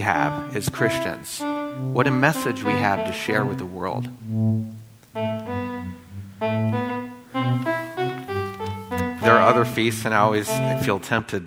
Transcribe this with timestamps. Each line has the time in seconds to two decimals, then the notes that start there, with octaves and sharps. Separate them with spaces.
0.14 D3 D4
0.46 C3
0.77 C3 E4
1.40 D4
1.72 C3
2.03 D4
2.34 C4
2.65 D3 B3
2.96 A3
3.28 C3 B3
3.90 B2
4.21 A2
5.15 A2 A3
5.47 G2 B3
5.78 F#2
6.09 G2
6.41 A2 A3
6.72 B3
7.34 B2 C4
7.66 E4
7.98 C3 F#4
8.28 G2 G4
8.60 G2 A4
8.91 F#2 B3
9.22 A2 A3
9.54 B2
9.84 A2
10.15 B2
10.47 C3 A3